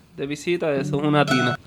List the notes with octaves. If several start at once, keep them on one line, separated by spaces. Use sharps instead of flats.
D3 F#3
E5 F#5